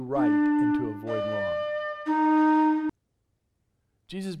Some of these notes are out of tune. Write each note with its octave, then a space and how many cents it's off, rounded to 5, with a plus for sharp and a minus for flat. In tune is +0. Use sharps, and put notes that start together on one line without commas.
D4 +20
D5 +35
D#4 -10